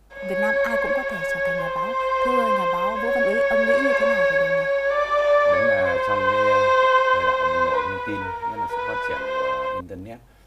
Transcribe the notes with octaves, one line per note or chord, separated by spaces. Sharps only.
C#5
C#5
C5
C#5
D5
D5
C#5
C5
B4
A#4
B4
C5